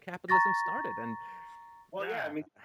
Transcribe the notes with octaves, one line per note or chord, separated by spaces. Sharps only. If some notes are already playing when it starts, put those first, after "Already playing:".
A#5 C#6 A6 A#6